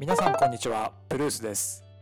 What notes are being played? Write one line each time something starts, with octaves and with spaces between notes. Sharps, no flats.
A#4
D#5
G4
E5
F5